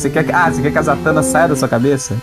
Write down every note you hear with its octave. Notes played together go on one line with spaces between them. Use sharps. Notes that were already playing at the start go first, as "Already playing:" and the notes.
Already playing: D3
C3
E2
F3
C4
C3